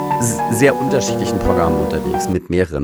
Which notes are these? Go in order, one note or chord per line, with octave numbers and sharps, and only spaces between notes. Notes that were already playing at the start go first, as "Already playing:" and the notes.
Already playing: D3 F#3 A5 B5
D3 A5
A#3
G#5
F#3
B3
G3
A#2
A#2
B3
G3
A#3
F#3
G5